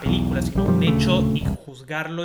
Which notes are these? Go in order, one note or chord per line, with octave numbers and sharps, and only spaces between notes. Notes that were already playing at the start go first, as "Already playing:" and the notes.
B1 E2
A#1 G3
F#2 B2 F3 G3
D#1 D2 C#3 A3
E1 C2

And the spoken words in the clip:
película, sino un hecho y juzgarlo